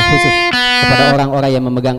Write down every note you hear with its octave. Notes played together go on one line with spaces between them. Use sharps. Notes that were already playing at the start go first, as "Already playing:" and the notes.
Already playing: F4
B3